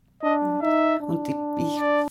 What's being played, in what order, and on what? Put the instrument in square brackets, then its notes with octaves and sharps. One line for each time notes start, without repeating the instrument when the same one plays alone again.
[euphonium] D4 [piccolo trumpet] D#5
[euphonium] D#4 [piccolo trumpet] E5
[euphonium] D4
[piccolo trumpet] D5